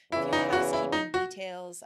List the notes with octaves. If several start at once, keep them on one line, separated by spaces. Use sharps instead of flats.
E2 C#3 E3 E4
D#4
F#4
E4
D#4
F#4